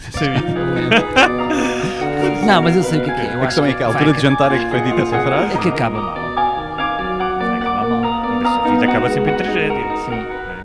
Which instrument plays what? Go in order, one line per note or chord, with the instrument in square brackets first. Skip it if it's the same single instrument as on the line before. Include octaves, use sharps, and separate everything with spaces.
[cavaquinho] D5 F5
[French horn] F3 [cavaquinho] D#4
[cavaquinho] G#4 B4
D#4
G#4 B4
[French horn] B2 [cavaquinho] D5
[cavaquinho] F5 A#5 D#6
[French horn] B2 [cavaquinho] D5
[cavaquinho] F5 A#5 D#6
[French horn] D3 [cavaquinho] F#4
[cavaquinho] A#4 F5
[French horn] B2 [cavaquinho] F#4
[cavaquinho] A#4 F5
[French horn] B2 [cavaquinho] B4
[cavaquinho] F5 G#5
[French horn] B2 [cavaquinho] B4
[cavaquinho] F5 G#5
D5
G#5 D6
D5
G#5 D6
[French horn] A#2 [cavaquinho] F4
[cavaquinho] G#4 D#5 F#5
[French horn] A#2 [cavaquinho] F4
[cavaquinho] G#4 D#5 F#5
A#4
D#5 A#5
D6
[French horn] A#2 [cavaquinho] A#4
[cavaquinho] D#5 A#5 D6
[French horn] B2 [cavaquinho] D5
[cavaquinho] F5 G#5 D6
[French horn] D#3 [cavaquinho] D5
[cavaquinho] F5 G#5 D6
[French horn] F#3 [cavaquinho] D5
[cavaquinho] F#5 D6
[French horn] A#3 [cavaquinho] D5
[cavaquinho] F#5 D6
[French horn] A#3 [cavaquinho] D5
[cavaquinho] F5 A#5 D#6
[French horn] B3 [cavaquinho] D5
[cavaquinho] F5 A#5 D#6
[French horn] B3 [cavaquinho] D#4
[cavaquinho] F#4 B4
[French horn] G#3 [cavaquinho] D#4
[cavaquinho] F#4 B4
[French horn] G#3 [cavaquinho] D#4
[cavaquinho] F#4 A#4
D#4
F#4 A#4
B4